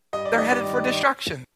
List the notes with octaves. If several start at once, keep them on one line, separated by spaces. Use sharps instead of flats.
G2 D#5
D5
D#3
D#5
G2 D5
D#3